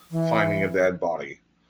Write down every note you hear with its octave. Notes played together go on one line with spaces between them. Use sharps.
E3